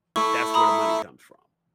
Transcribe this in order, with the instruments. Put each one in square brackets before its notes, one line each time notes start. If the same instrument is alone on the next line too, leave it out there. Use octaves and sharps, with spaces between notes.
[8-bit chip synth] A3 E4 [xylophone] C#6
[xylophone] A#5 B5 D#6